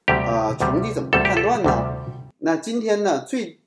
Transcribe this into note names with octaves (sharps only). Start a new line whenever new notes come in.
D2 C3 G3 G4
D2 C3 G3
D2 C3 G3 A4
G4
A4
D2 C3 G3